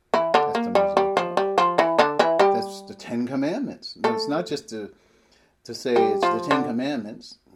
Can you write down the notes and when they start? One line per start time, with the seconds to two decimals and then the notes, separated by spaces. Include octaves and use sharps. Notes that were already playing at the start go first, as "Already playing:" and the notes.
0.14 E3 E4
0.34 D3 D4
0.55 A#3
0.75 G3
0.97 G3
1.17 F3
1.37 G3
1.58 F3 F4
1.78 E3 E4
1.99 D3 D4
2.19 E3 E4
2.39 G3 G4
4.04 A3 A4
5.96 G3 G4
6.23 F3 F4
6.51 D3 D4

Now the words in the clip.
That's the Mosaic Law. That's the Ten Commandments. Now, it's not just to, to say it's the Ten Commandments,